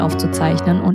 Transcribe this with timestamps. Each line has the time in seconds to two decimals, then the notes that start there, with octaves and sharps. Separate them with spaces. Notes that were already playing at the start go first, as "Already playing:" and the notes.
Already playing: F#2
0.12 F#4
0.33 F#3
0.54 B3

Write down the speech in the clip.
aufzuzeichnen und